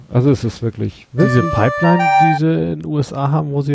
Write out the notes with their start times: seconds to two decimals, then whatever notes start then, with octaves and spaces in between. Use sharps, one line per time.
1.18 D5
1.84 A#5
1.99 G5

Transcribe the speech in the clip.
Also es ist wirklich, wirklich Diese Pipeline, die sie in den USA haben, wo sie